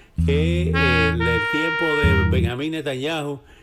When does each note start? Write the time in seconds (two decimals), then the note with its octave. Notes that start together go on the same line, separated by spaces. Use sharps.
0.18 E2
0.75 C#4
1.21 A#4
2.04 E2 G2 E3